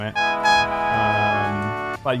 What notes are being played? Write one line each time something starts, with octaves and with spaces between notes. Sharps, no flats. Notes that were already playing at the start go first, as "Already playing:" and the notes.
G#3 B3 E4 G#5
G#5
G#5
A3 D4 F#4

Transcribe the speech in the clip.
it. Um, but